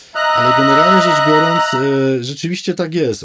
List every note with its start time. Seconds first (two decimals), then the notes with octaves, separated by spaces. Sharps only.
0.15 D#5 E5 A#5 F#6